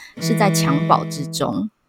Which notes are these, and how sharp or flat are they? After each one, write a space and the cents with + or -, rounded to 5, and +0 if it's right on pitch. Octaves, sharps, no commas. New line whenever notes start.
E3 -20 G#3 +0